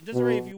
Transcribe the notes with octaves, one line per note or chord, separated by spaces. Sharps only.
B2